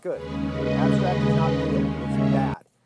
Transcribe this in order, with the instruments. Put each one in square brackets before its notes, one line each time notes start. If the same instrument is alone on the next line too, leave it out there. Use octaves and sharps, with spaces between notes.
[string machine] D#2 C#3 G#3 C#4 G#4 B4
B4 D#5
C#5 E5